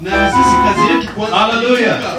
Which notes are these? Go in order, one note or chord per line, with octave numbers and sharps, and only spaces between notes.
C#2 E4 D5 G5
D2 G#2 C4 F4 F#5 B5
A#3 C#4 F4 G#4 C6
C#4 E4